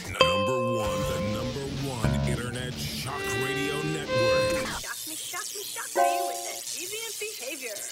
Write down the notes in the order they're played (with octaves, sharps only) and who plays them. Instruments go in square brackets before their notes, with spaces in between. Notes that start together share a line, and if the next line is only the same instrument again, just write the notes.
[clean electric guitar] C5
C#2
[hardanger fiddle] G4
C5
[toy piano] F4 F#4 C#5 F5 G5 C6